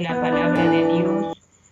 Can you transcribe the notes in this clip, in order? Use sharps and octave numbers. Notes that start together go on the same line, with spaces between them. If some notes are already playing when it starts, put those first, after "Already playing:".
B3
D4
E3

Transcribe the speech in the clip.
la palabra de Dios,